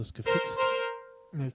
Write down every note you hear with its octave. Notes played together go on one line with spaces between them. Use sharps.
A#4 C5
A#4 C5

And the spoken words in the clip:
es gefixt. Ich